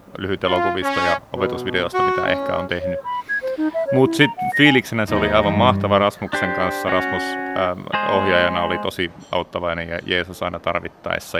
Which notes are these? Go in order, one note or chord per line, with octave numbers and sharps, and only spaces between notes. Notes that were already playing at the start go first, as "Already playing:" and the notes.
F4
C#4
B2
F#4
C#4
C#5
B5
G#6
C5
D#4
E5
C#5
E4
A#5
F#5
A#6
G#5
D#2 E3 D#4
G2
D4 G4 C5
C#4 F#4
G#3 G#4 C5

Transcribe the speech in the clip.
lyhytelokuvista ja opetusvideosta, mitä ehkä on tehnyt. Mutta sitten fiiliksenä se oli aivan mahtava Rasmuksen kanssa. Rasmus ähm, ohjaajana oli tosi auttavainen ja Jeesus aina tarvittaessa.